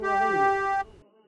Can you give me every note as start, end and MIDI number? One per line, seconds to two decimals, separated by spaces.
0.01 0.81 67